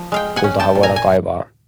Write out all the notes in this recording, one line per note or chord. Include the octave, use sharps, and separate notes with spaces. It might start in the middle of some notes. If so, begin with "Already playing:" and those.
Already playing: F3
G#3 F5 G5
F#5 G#5
C#4
G5 A5
A#2
G#5 A#5
G#5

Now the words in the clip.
kultahan voidaan kaivaa